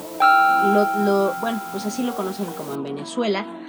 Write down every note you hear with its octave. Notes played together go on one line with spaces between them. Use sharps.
G5 E6 F6